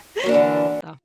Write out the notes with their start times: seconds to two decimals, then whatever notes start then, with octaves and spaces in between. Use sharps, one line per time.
0.23 F#3
0.26 A#3
0.29 D4
0.31 E3
0.34 D3